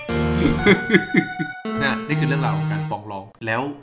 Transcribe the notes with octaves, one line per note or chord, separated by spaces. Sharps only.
D#2 F3 A#3
F#5
A3
D#3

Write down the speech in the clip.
นะนี่คือเรื่องราวของการฟ้องร้อง สุด